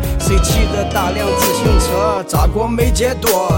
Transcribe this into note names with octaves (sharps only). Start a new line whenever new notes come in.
E3 E5
D#5
A3 C4 D#4
D#5
A#2
D5
F#3 A3 C#4
D#5
D3 B4
B4
F#3 B3 D#4 A#4
A4
A#2 B4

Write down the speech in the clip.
谁骑着大辆自行车，扎过没街多。